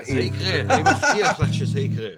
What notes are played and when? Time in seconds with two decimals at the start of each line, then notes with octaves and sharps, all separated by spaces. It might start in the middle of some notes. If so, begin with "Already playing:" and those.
0.10 G2 C3
1.41 A2 D#3 F#3 G#3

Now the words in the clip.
זה אם- יקרה, אני מבטיח לך שזה יקרה.